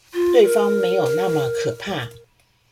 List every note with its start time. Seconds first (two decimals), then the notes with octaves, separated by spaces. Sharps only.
0.14 F4
0.44 A#4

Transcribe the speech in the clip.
对方没有那么可怕，